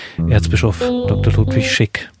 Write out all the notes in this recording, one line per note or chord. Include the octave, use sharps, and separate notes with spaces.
E2
B3
G1
C4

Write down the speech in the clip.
Erzbischof Dr. Ludwig Schick.